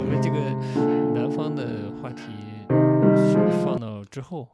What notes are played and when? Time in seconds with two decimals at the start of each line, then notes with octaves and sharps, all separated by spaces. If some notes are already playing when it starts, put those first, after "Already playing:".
Already playing: G#2 C3
0.10 G#2 C3
0.75 A#2 D3
2.70 C3 D#3
3.02 D#3 G3
3.35 F3 G#3